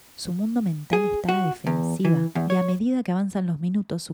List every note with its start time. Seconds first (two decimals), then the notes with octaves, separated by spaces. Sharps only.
0.93 G#4
1.29 F#4
1.67 E2
2.05 E3
2.35 E2
2.50 C#5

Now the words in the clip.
Su mundo mental está a la defensiva y a medida que avanzan los minutos su